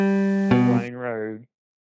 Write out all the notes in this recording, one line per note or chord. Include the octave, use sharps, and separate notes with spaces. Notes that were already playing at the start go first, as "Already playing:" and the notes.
Already playing: G3
B2